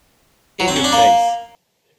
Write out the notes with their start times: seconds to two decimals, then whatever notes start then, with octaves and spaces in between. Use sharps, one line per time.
0.60 F#3
0.68 C4
0.76 C#4
0.84 D4
0.92 A#3